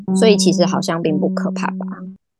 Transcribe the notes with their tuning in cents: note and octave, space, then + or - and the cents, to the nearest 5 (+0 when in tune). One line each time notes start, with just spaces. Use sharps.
F#3 +40
F#3 +25